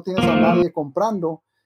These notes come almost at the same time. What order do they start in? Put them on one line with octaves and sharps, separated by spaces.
A#3 F3 A3